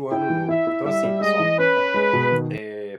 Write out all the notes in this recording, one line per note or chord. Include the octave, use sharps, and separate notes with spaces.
E4 G5
E3
E4 E5
E4
G3 E5
G3
G#3 D#5
E3
C#4 B4
C#4
G#3
B2
D#3